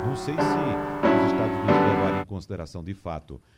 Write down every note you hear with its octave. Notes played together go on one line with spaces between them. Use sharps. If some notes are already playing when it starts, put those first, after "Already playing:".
Already playing: B1 A2 F#3
E1 D2 D3 G3 D4
G2 F#3 C#4 E4
F#2 D3 G3 B3 D4